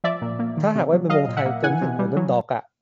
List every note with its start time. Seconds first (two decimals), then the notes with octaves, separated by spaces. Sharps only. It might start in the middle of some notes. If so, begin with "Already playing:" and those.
0.04 F3 D5 E5
0.21 A#2
0.39 A#3
0.57 D#3
0.75 C3
0.93 F#3
1.09 F#3 D#5 F5
1.28 A#2
1.37 E5 F#5
1.45 A#3
1.63 E3 F#5 G#5
1.81 C3
1.99 G3
2.16 F#3